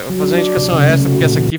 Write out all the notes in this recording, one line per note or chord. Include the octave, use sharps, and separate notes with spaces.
F#3
D4
D5
C3
C#3
A3
F#4
A#2
E3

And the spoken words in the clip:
eu vou fazer uma indicação extra, porque essa aqui